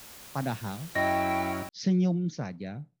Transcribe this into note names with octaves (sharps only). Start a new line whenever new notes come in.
F#2 C#4 E4 D#5 G5 A#6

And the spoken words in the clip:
Padahal senyum saja